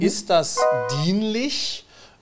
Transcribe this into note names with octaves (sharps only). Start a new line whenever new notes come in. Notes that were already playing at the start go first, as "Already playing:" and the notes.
B4 D#5 F#5 C6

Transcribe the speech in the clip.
Ist das dienlich?